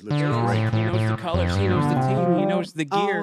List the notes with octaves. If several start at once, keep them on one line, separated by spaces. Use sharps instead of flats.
D3
A#2
A2
A2
A2
F2
G2
D3
C3
F3
G3